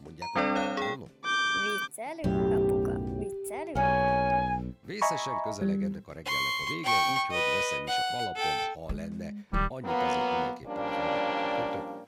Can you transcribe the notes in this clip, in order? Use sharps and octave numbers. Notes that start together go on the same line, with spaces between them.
A#5
G3 C4 D4 A4 D5
C#5 F5 F#6
G#4 G5
D6 G6
B1 F#2 A2 G4
B1 A#3 C#4 G#5
D#5 E5 G#5 A#5 B5 C#6
G3
C6 C#6
G5 C#6
B4 D#5
F#5
A4 G5
G#3
D1 D#3 G3 C4
F#3 A#3 B3
F3 G3 A#3 C#4 D4